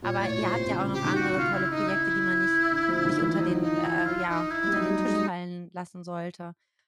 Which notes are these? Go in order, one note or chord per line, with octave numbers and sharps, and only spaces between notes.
A#2 C#5
A2 D5
C#5
A#2
C5
C3
C#3
G4
D#3
F#4
C#3 F4
E4
D#4
E4
D3
F3
D3
D#3
E3
F3 D#4
D#4
E4
F4
D#4
E4
G3
F#3 D#4
G3
G#3